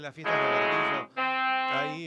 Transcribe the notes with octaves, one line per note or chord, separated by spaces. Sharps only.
A2 C#3 F#3 G#3
C4